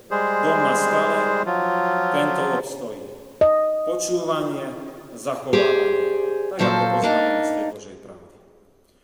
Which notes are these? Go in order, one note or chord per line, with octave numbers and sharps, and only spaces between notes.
G3 G#3 G#4 C5
F3 F#3 F4
D#5
G4 G#4 C5 D5
A#2 F3 F#3 A4 B4 C5
A#3 D4 D#4